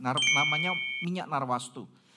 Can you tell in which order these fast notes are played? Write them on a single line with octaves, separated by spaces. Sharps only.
G7 D7 C#7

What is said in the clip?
Namanya minyak narwastu.